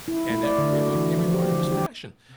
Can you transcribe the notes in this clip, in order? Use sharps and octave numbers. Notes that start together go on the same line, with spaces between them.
E4
A3
D5
D3
F#4
E3
F3
G4
D3
G4